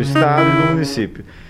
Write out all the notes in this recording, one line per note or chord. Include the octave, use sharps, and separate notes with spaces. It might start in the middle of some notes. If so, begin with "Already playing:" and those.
Already playing: C#3
D#4
E4